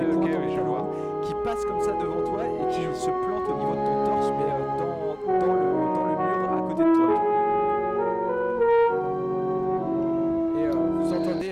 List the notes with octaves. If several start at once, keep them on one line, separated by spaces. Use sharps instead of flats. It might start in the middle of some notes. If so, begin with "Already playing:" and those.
Already playing: F#2 D#3 F#3 E4
F#4
G#4
E2 B2 G#3
F#4
F#4
C#2 C#3 G#3 G#4
A#2 F#3 F#4
D#4
F#4
D#4
E4
A#2 F#3 G#4
A#4
B4
A#4
D#2 C#3 F#3 F#4
E4
F#2 D#3 F#3